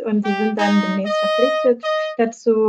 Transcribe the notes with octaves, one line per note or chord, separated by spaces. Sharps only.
G4
D#4
D#5
D#5